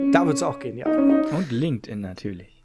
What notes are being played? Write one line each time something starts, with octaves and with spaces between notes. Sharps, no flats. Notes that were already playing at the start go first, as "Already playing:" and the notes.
Already playing: C#4
D#4
C#4
D#4